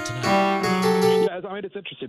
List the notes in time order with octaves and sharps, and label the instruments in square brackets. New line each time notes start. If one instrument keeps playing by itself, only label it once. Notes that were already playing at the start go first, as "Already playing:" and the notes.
Already playing: [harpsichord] D#4 F4
[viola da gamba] G3 [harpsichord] E4 F#4
[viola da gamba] F#3 [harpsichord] F#4 G#4
[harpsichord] G4 A4
G4 A4